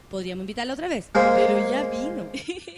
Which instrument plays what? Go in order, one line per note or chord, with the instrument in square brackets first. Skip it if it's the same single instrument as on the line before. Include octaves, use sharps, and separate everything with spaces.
[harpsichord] G#3 A#3 A#4 C5 D#5 F5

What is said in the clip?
Podríamos invitarla otra vez, pero ya vino.